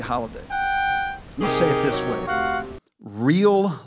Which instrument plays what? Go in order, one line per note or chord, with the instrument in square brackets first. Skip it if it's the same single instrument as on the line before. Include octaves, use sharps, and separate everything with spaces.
[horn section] F#5 G5
[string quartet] C3 D#3 G4 [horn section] G#4
[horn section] F#3 C#5
[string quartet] D2 C3 [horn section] F#4 F5 F#5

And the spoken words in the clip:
holiday. Let me say it this way real